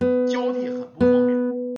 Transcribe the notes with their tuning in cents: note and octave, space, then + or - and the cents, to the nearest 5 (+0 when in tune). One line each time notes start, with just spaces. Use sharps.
B3 +20
B3 +0